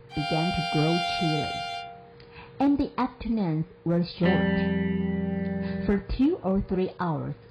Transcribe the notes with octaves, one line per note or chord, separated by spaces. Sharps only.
F5 G5
F2 G3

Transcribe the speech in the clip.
began to grow chilly, and the afternoons were short. For two or three hours,